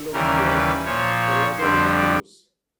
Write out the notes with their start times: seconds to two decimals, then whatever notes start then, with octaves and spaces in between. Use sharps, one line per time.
0.13 D#2 C#3 E3 G3 A#4
0.48 B4
0.85 A#2 F3 C#5
1.22 C#5
1.58 F2 D3 G3 C5